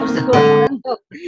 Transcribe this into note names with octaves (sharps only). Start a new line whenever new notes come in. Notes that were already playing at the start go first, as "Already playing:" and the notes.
Already playing: D#3 C4
A#3
D3 G#3